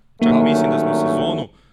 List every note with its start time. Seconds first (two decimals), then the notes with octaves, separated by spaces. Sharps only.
0.21 G2 D#3 F#3 A3 A#3 C#4